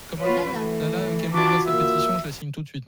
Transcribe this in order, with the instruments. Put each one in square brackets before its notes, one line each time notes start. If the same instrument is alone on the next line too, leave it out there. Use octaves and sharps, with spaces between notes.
[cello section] F4 F#4 B4 [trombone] C#5
[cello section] E3 [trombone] A3
[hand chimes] F4 F#4 [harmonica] A5 C#6 D6
[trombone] A#3 [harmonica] E5